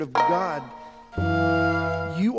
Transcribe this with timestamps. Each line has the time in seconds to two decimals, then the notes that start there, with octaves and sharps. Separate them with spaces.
0.15 A#3 A#4 D#5
1.18 F#2 E3 F5